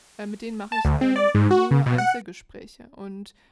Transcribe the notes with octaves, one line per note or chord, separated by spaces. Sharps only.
A5
D2
C4
D5
G#2
F#4
C#3
B2
F#5